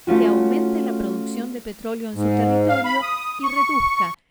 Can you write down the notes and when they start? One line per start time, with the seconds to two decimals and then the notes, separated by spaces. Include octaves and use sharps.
0.07 A3 C#4 F4 F#4
2.14 G#2
2.69 F5
2.85 B5
3.02 D#6
3.44 C#6